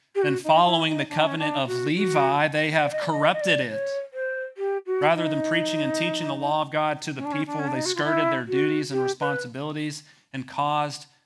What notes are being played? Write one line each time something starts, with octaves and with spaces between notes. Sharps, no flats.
G4
F#4
D#4
E4
D#4
D4
C#4
D4
F#4
F#4
D5
D#5
D5
D#5
D#5
D5
C#5
C5
G4
F#4
D#4
C#4
D4
C#4
D4
C#4
D4
D#4
F#4
F4
E4
F#4
G4
B4